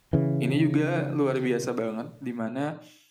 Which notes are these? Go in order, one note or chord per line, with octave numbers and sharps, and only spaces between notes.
C#3 E3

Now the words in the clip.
Ini juga luar biasa banget di mana